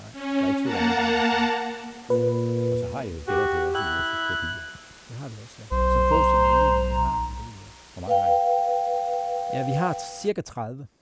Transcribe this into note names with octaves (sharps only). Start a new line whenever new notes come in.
C#4
A#3 F#5 A5 A#5
A#2 B4
F#4 G4
E4 F#6
B1 C5
A#5
B4 F5 G5